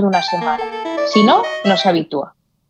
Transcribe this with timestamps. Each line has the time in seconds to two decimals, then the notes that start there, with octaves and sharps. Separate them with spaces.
0.13 G5
0.28 A5
0.41 A#3
0.58 A4
0.72 A4
0.85 E4
0.97 D5
1.14 C#6
1.28 F#4
1.43 D#5
1.65 E5
1.79 G5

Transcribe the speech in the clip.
de una semana, si no, no se habitúa.